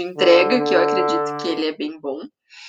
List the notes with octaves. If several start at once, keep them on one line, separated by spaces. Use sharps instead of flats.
D3
D3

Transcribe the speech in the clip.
entrega, que eu acredito que ele é bem bom.